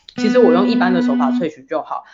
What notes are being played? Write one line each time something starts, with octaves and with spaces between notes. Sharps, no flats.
B3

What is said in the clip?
其实我用一般的手法萃取就好。